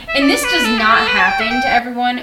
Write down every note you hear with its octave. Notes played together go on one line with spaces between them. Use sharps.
E5
D5
B4
A4
G4
A4
B4
A5
G5
E5
G5